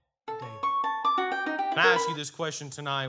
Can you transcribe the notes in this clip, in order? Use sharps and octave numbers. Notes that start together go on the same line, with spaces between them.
A4
C#5
C#6
A5
D6
F#4
G5
D#4
G4
E4
A#4
B5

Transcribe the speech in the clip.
daily. Can I ask you this question tonight?